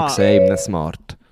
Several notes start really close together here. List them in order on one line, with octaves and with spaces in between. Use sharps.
B4 C#5 E5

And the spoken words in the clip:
noch sehen, einem Smart.